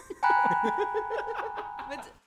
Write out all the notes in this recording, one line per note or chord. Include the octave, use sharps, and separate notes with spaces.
G5 G#5 A#5 B5 F#6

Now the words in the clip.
mit